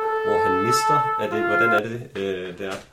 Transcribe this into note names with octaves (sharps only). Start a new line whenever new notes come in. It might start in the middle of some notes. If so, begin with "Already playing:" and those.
Already playing: A4
F4